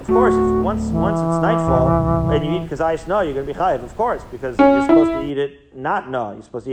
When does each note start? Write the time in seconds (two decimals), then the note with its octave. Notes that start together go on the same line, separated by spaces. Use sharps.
0.09 D1 A3 F#4
0.90 E3
1.67 D1 C2
4.59 C#4
4.89 E4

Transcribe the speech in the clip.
Of course, if once once it's nightfall and you eat kazayis no, you're going to be chayiv, of course, because you're supposed to eat it not no, you're supposed to